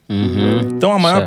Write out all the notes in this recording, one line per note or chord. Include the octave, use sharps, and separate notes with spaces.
B2
F#3 B3
B2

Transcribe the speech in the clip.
Uhum. Então a maior Certo.